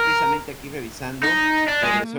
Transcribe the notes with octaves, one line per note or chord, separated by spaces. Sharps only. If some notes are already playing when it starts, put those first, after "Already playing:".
Already playing: A#4
D#4
D4
G#3